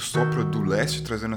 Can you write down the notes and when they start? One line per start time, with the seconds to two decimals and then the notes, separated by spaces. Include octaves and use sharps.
0.14 D#3 F#4 E6 G6